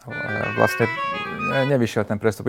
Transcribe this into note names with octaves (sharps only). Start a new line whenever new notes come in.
D4
G4
F#4
C5
F#4
E4
C#5
G#4
G4
D#6
B4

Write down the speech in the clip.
Vlastne nevyšiel ten prestup.